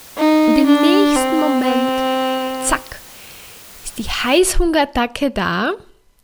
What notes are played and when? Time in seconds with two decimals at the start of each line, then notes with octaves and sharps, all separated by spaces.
0.17 D#4
0.66 D4
1.15 C4
1.64 C4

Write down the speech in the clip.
und im nächsten Moment, zack, ist die Heißhungerattacke da.